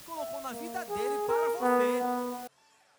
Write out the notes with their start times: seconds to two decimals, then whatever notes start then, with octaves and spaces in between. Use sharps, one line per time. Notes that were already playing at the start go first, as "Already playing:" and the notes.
0.18 E5
0.51 A#3
0.89 G#4
1.28 A#4
1.61 B3
2.02 B3